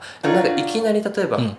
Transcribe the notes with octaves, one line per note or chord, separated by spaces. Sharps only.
D4 D#4 F4 F#4 C#5 D5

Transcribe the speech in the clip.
でもなんかいきなり例えばうん。